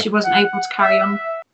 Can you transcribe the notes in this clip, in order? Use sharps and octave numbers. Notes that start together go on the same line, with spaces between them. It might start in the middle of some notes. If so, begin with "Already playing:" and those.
F#5
E5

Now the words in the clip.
she wasn't able to carry on.